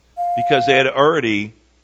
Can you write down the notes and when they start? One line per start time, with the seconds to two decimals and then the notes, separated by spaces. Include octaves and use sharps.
0.17 F5